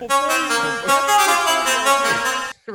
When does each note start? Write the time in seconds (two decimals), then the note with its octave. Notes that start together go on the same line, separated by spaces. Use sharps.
0.10 C#4
0.29 C4
0.50 A#3
0.88 C#4
1.08 G#4
1.18 G4
1.27 F4
1.47 E4
1.66 C4
1.86 C#4
2.05 A#3
2.25 C4